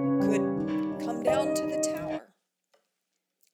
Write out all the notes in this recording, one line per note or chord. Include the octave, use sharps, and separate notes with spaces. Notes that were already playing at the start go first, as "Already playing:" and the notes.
Already playing: C#3 B4 C#5
G3
D#3
D#4
D#3 D#5
D#4
D#3